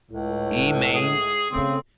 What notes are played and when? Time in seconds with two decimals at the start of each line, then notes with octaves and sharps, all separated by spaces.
0.11 C#2 A2
0.94 G#4
1.52 C#3 A3 C4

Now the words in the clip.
email,